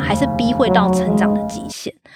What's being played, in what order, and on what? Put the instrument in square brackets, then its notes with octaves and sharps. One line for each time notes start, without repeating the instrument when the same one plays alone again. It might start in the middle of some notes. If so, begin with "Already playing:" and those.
Already playing: [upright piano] F1 D#2 C#3
[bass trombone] F#3
G#3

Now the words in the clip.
还是 B 会到成长的极限？